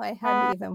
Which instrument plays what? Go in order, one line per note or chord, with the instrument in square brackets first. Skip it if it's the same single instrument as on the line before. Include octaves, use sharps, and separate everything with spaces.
[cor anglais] B3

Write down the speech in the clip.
I had even